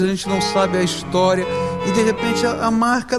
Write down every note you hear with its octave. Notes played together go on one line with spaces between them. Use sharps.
G#2 F3 G#4 A#4
G2 E3
F2 C#3 F3
F#2 C#3 F3 A4 B4
E2 B2 F#3 A4 B4
F#2 D3 F#3 G#4 A#4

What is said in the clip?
a gente não sabe a história, e de repente a, a marca